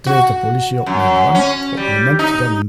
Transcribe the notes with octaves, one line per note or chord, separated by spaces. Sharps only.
F#4
F#2
C#4
G3
D#4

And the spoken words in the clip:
treedt de politie op met dwang? Op het moment dat een